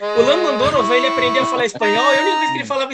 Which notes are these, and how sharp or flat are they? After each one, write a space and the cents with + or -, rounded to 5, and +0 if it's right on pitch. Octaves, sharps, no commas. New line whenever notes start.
G#3 +25 D#5 +0
E4 +0 C#6 -5
D#4 +0 A#5 +0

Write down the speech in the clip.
O Landon Donovan, ele aprendeu a falar espanhol e a única coisa que ele falava